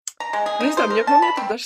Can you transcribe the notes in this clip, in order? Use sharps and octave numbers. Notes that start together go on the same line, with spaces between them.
A#5
G#3
G#4
D#4
C5
A#4
A5
B5
C4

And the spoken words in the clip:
ну, не знаю, мне в моментах даже